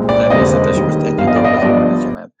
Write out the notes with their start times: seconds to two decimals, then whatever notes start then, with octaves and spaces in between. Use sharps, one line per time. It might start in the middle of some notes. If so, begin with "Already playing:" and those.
Already playing: C2 A#2 G#3 C4
0.09 D5
0.30 F1 D#2 D3 G#3 C4 D#5
0.75 D#2 D#3 G3
1.18 G1 G2 F3 F5
1.27 D#5
1.36 D5
1.44 D#5
1.57 D#5
1.62 G1 G2 F3 D5